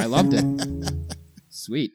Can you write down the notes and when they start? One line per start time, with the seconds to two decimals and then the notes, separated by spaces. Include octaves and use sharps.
0.16 C#3 C#4
0.42 C#3
0.69 E2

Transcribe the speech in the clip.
I loved it. Sweet.